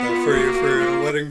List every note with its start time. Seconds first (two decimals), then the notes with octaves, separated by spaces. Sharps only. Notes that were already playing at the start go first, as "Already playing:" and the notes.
Already playing: B3
0.09 F4
0.32 A#3 F#4
0.55 F#4
0.76 A#3 F4